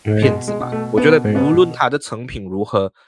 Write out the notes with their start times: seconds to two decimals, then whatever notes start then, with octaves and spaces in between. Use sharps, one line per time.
0.22 B2 G#3
0.48 G#3
0.60 B2
0.72 A3
0.97 B2 B3
1.35 B2 B3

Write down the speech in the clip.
片子吧。我觉得无论它的成品如何，